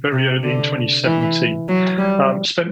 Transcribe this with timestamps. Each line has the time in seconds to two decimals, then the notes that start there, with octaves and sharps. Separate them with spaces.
0.12 C3
0.43 D3
1.05 E3
1.68 F#3
1.98 G3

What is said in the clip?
very early in 2017. Um, spent